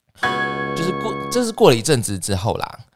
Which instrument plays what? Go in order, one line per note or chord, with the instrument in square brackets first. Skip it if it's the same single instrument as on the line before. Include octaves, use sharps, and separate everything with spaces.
[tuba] C#2 [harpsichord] B2 B3 [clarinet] C#6 [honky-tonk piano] G#6